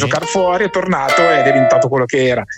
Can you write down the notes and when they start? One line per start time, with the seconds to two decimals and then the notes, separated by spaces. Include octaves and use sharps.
0.23 A#4
1.09 D4 F4 E5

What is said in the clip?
a giocare fuori, è tornato ed è diventato quello che era.